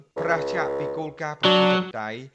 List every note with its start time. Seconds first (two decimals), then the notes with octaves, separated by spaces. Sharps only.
0.17 C#2
1.45 F#3 D4